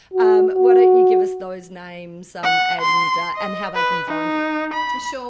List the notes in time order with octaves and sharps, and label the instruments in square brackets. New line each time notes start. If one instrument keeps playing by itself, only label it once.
[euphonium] F#4
F#4
[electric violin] F#5
C6
D#5
B4
D#4
B5